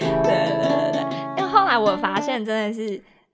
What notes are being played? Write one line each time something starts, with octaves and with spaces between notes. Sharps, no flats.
C#3 E3 A3 G4
A4
E4
C#4
D4
C#4
C#4
C#4
D4
D4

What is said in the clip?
对对对对，因为后来我发现真的是